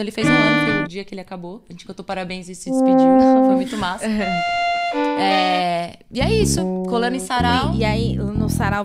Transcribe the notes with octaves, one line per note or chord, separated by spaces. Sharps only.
D#3 B3 D4 D#4
C4
F5
D4 B4
D#5
B1
C#2
F#3
F2
C2
E1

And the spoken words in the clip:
ele fez um ano, foi o dia que ele acabou. A gente cantou parabéns e se despediu. Foi muito massa. É, e é isso, colando em sarau. E aí, no sarau,